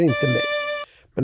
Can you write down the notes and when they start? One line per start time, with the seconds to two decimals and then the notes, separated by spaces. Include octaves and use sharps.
0.08 D5